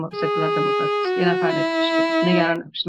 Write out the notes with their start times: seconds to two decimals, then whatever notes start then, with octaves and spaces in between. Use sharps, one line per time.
0.15 G#4
1.04 F#4
1.50 E4